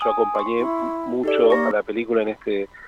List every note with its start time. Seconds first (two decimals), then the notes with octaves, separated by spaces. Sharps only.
0.01 G#5 D#6
0.35 C6 C#6
0.57 E4
1.23 D#4 G4 A4 D5
1.50 A#3 C#6 A#6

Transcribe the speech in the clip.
Yo acompañé mucho a la película en este,